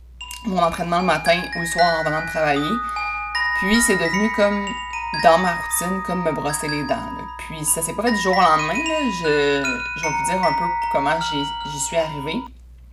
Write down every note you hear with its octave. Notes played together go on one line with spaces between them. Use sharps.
B5 F7
G#5
G#5
G#6
G#5
A#6
F#6 B6
G#5
D#6
G#5
B5 A#6
F6 A#6
B6
B5 C#7
B5
F7
A#5 D#7
G#6
A#6
D#6
A#6
D#6
A#5
B5 G#6
G#6
B5
B5
B5
B5 A#6
B6
B5
D#7
D#7
B5 F7
F#6
F6 D#7
A#5 C#7
A#5 B6
A#5
F6 F#7
F6
B5